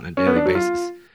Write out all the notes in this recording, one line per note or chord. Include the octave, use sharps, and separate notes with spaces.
C#4
B3
D4
F#3
F4